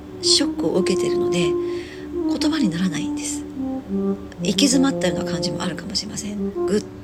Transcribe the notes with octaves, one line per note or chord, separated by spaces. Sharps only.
F4
D#4
D#4
F4
F4
D#4
D4
D#4
D4
C4
G3
F3
G3
F3
F3
G#3
G3
F4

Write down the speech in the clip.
うショックを受けてるので言葉にならないんです。行き詰まったような感じもあるかもしれません。ぐっ